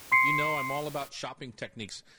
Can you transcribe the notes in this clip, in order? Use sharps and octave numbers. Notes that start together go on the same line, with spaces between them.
C6 C7 C#7